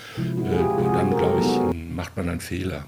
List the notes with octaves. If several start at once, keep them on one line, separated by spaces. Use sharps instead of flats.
C3 F3 G#3 E4
E4 F#4
G#4
F4 G4
C3 F3 G#3 F#4 G#4
F#4 G#4
A#4
G4 A4
F#3 B3 D#4 F#4 G#4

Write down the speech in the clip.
äh, dann glaube ich, macht man einen Fehler.